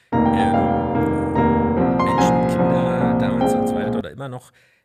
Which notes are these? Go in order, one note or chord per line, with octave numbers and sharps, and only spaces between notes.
F1 D#2 D#3 A#3 A#5
G5
G5
F1 D#2 D#3 A#3 F5
F1 D#2 D#3 A#3
F1 D#2 D#3 A#3 A#5
C2 A#2 F3 C4
C6
A#5
C2 A#2 F3 C4 G#5
C2 A#2 F3 C4
C2 A#2 F3 C4
A#1 A#2 G#3 C4 G5
A#2 G#3 C4